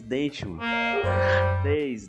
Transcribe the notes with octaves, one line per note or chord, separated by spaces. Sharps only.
A#3
F#2 G3 C5